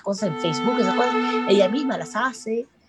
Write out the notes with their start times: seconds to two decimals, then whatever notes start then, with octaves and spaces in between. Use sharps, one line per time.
0.24 B3 A4